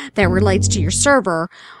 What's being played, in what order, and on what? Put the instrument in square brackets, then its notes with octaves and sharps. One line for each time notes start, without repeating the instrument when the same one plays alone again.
[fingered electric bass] F#1 G2 A#3